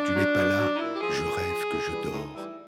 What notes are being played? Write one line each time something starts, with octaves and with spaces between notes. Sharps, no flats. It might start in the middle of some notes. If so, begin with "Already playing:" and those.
Already playing: D4
F#3
B2
F#3
D#4
A#2 E4
G4
F3 G#4
A#2
F3
A2
E3 G3
A2 D#4
E3 G3 E4